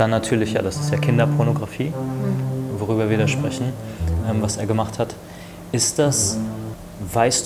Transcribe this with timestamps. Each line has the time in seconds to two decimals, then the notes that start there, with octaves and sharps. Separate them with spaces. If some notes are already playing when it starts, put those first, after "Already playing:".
0.16 A2
0.75 D3
1.92 C3
3.11 C3
3.19 D3
3.29 C3
3.38 D3
3.47 C3
3.69 A2
3.99 E2
4.19 A2
4.28 G2
6.06 C3
6.13 A2
6.22 G2
6.30 A2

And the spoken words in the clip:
dann natürlich, ja, das ist ja Kinderpornografie, worüber wir da sprechen, ähm, was er gemacht hat. Ist das, weißt